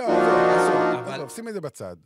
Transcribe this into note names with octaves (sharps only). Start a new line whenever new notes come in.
F3 A#3 D4 D#4 F4 F#4